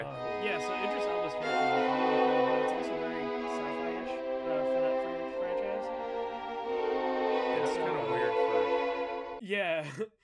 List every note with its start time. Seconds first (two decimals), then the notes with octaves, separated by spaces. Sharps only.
0.11 B3 D#4 G#4 D#5
1.42 C4 D#4 F#4 A4 F5
1.74 B4
2.72 B3 E4 G#4 B4
3.37 C#5
4.02 C4 E4 G4 C5
5.33 A#3 D4 G4
5.99 A#4
6.64 C4 D#4 F#4 A4
7.29 B4
7.62 A#4
7.94 C#4 F4 A4 B4